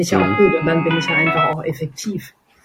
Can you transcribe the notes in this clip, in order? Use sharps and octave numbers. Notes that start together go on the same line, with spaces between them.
C#4 G#4
F#3
C#3 B4
C#5
B3 E5
E5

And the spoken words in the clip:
ich ja mhm. auch gut und dann bin ich ja einfach auch effektiv